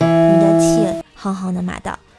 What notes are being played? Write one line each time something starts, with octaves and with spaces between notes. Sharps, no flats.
E3